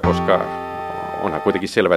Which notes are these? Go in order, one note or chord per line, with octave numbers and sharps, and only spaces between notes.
F2 G4 A4 D#5 G5 C#6